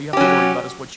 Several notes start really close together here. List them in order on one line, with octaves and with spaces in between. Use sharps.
G4 C#4 F#3